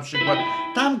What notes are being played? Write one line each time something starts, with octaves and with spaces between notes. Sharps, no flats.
B4
E4
G5
D#5
E4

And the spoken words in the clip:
przykład. Tam,